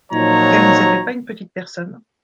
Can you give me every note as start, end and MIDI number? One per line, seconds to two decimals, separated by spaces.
0.13 1.08 46
0.13 1.08 53
0.13 1.08 54
0.13 1.08 63
0.13 1.08 73
0.13 1.08 82